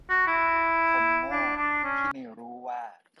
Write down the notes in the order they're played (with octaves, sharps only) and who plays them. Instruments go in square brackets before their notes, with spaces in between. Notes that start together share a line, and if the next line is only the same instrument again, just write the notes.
[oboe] F#4
E4
D4
D4
C#4